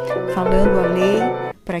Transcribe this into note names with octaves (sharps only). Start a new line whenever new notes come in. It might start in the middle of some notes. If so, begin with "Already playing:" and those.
Already playing: C3 B4
D5
F#3
C5
C3
A4
F#3 B4
D5
C3
D5
F#3
F#5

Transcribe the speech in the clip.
falando a lei para